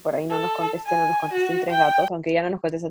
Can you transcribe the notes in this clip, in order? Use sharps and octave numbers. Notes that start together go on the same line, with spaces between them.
A4
G#5
F#4
G5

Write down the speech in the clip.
por ahí no nos contesten o nos contesten tres gatos, aunque ya no nos contesten